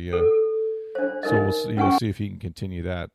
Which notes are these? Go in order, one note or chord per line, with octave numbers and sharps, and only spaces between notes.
A4
D4 C5
D#4 A#4 B4 D#5
C#4 B4 F#5 G#5 C#6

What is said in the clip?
Yeah. So we'll see. We'll see if he can continue that.